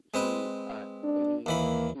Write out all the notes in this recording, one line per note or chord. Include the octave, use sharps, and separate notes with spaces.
G#3 C4 B4
D4
D#2 E3 A#3 B5